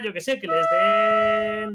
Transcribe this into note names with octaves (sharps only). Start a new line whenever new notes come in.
E5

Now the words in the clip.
yo que sé, que les den